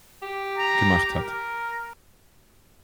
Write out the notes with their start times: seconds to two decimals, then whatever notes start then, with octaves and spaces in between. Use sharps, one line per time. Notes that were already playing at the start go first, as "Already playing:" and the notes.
0.22 G4
0.58 A#5
1.16 A#4